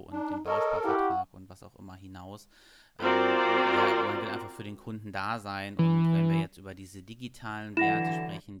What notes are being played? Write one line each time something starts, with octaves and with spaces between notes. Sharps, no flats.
D4 D#4
A4 A#4 C#5 D#5 G#5 A5
E4 G4 F5 F#5
C4 F4 F#4 A#4 C5 D5
E3
D3 E3 F#3 E4 F#5 A#6 E7